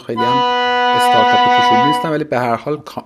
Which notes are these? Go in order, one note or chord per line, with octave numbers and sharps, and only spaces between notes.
B3 F#5 B5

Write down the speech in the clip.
خیلی هم استارتاپ کوچولو نیستن ولی به هر حال